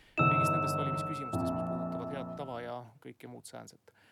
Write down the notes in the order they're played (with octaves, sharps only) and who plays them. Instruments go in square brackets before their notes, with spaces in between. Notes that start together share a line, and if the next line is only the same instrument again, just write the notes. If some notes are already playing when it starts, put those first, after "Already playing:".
[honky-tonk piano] G1 E2 D#4 [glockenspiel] E6 E7
[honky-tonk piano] A#1 F2